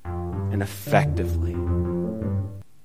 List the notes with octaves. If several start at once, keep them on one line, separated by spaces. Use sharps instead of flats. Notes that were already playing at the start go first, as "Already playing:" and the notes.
F2
G2
D3
E2
F2
E2
F2
F2
F2
F2
A2
G2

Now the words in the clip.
and effectively.